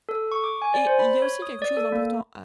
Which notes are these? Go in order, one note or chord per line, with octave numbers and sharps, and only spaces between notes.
A4
C#6
D6
G#5
D5
C5
B5
C#5
D#6
D5
A4
A#3